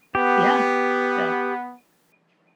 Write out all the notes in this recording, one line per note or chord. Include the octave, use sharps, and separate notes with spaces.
B3 G4